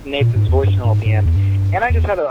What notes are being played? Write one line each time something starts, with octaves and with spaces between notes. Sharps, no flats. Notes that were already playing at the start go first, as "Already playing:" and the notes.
A#2
G#2
E2
G2
G#2
G#2
G2
E2
G2
E2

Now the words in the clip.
Nathan's voicemail at the end. And I just had a,